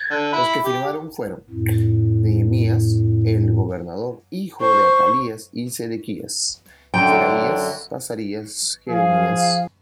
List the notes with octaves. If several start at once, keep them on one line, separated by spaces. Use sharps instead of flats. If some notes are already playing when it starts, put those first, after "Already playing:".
D3
E5 B5
G4
F2 A2
C5 C#6
F#2 D3 G5
F3 G#4 F5